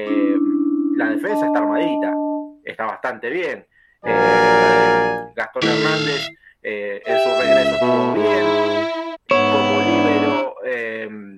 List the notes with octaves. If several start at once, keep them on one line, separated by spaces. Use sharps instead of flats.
C#4 D4 E4
D4 D#5 A5
A#1 F#3 A#4 D5 F5 G#5
D#3 A3 E4 A4 E5 F5
G4 E5
C#2
B2
G#2 E4
G#2 B3 E4 C#5
D4